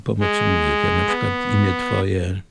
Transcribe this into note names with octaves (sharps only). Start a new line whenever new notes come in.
G#3
B3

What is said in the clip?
pomocy muzyki. Ja na przykład imię Twoje